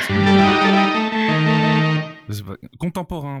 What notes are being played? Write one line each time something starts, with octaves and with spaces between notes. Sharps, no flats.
G2
G3 A4
E4
D#4 F#4
G4
G3 A4
E4
D#4
A3
A3
D#3
A3
D#3